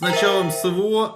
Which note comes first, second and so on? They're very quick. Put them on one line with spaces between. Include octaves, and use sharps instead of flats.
G5 C5 A#5 A#4 E5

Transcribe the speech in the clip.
началом СВО